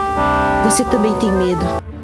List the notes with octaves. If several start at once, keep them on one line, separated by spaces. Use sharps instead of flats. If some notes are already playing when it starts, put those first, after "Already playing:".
Already playing: G4
C3 G3 D4
B2 F#3 B3
D5
C5
B4
A4
A2 E3 A3 G4